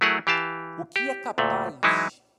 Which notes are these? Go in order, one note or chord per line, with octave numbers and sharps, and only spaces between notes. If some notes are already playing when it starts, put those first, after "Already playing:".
F#3 A3 E4 G#4 A#4 F#5
E3 G4 F5 A5
G4
D2 A#2 A3
E3 F#3 G#3 D#4 E4